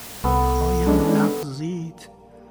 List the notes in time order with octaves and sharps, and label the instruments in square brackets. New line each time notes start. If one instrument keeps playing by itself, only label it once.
[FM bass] C2 [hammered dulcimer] B3 A4
[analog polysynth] G#3 C#4 D4